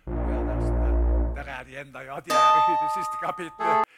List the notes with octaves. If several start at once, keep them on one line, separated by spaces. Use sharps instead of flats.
A#1
D#5 A5
A3 G#4 A4